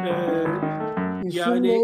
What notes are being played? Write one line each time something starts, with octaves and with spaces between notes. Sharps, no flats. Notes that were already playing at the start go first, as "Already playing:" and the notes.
Already playing: F#3
G#1
D#3
G#1
D#3
A3
F#2